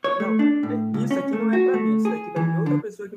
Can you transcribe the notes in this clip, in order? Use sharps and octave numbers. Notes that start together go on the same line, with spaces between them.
C#5
A3
D4
A2
C#2
C#4
A3
F#4
A3
G#4
E3
D3